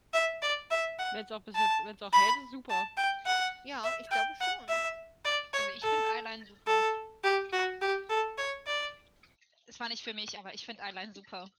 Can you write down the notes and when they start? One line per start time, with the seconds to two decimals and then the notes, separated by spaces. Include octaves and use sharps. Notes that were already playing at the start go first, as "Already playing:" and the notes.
0.14 E5
0.42 D5
0.71 E5
0.99 F#5
1.56 A5
2.13 B5
2.70 A5
2.97 G5
3.26 F#5
3.84 E5
4.11 G5
4.40 F#5
4.69 E5
5.25 D5
5.53 C#5
5.83 A4
6.67 A4
7.24 G4
7.53 F#4
7.82 G4
8.10 A4
8.38 C#5
8.67 D5